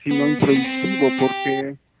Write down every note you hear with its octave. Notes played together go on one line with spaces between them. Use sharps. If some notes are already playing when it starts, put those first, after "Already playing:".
B3
G3
A3
B3
C4
G4